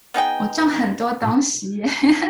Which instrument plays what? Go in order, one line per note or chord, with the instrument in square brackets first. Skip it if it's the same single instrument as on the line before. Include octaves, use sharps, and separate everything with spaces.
[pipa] B3 D#4 G#4 G5